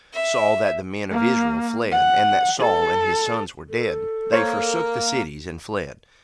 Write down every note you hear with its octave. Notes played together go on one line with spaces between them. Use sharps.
E5
A#3
F#5
A4
A4
A#3 C5 C#5